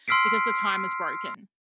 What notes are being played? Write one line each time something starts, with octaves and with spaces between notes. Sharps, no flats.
C6 E6 F6 B6 C7 D7